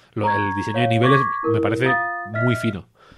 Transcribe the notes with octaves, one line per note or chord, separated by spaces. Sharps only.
A#5 C#6 G#6
C#5 F5
C#6 D6 G#6 A#6 B6
E4 A#4
F4 F5 D#6 A6
D#5 E5 F6 B6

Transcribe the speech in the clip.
el diseño de niveles me parece muy fino.